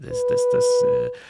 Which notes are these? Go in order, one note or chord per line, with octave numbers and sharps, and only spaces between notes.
B4